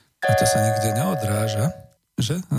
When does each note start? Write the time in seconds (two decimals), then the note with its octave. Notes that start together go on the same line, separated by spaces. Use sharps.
0.22 C#5 D#5 F#5 G#6 A6